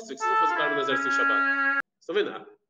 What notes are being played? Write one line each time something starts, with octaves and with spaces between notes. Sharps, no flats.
A4
F4
E4
C#4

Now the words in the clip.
O que vocês vão fazer com a arma no exército em Shabbat? Estão vendo?